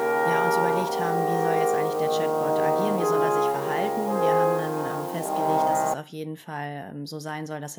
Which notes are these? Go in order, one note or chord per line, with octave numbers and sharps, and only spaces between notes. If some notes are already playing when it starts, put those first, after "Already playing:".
Already playing: D#2 C#3 G4 A#4
G#1 G#2 D#3 G4 A#4
A#1 G#2 D#3
D#4 G4
C#2 C#3 F4 G#4
G4 A#4
F2 D#3 G#4 C5
C2 C3 D#3